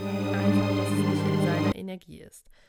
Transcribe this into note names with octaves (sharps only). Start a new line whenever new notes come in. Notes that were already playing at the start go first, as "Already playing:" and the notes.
Already playing: G#2 G3 D4 D#6
C6
G#2 D#3 G3 D4
D#6